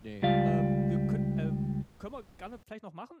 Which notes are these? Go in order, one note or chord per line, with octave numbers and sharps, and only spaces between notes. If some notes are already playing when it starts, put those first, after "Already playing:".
C#2 G3 F4 F5